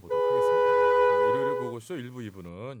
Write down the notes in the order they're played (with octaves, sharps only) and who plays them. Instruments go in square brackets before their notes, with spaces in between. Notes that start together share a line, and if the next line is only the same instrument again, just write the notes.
[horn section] G#4 B4